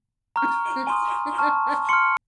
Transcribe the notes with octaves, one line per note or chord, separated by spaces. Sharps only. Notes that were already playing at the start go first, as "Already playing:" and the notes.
A#5 C#6 F6
G#5 C6 D#6
A5 C#6 F6
C6 F6 C#7